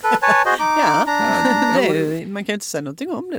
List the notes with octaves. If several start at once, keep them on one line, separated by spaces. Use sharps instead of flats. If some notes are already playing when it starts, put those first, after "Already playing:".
A4 B4
B4 C#5 G#5 A5
F#4 G#4 C5 D#5
D#4 D6
D4 A#5